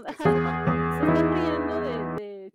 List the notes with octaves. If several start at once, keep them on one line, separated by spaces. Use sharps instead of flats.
E2 G#4
E2
D#4
E2 E4